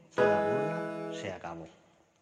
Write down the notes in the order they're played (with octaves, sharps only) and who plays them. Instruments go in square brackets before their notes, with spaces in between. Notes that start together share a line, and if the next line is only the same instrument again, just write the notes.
[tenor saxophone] E3 [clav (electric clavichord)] G#3 [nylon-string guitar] G#4 [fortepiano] B4